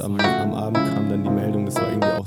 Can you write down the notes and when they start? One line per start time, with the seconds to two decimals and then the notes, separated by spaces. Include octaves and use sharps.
0.19 G4
0.24 C#3 F3 A3 F#4
0.74 C#3 F3 G#3 C#4 E4
1.25 C3 D#3 G#3 C4 F4
1.76 A2 F3 A#3 E4
2.02 D#4